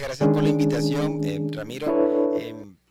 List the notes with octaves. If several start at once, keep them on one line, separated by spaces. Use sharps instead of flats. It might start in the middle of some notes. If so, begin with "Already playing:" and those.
D#3 G#3 C#4 D4 G#4
D4 E4 A4 B4 C#5